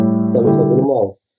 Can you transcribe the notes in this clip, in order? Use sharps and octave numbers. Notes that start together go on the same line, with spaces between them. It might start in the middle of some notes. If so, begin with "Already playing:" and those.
Already playing: A2 G3 E4 G4
D3 G3 E4 G4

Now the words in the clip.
tá me fazendo mal.